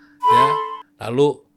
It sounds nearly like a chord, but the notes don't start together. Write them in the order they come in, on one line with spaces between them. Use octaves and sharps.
B5 A4 C6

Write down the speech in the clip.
ya lalu